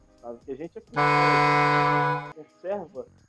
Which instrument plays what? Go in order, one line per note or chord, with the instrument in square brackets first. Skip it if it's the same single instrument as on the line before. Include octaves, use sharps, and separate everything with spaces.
[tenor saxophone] D3 [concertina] B4 F#5 G#5